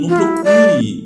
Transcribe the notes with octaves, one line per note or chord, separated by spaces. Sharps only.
F4
E4
D5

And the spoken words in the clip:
não procure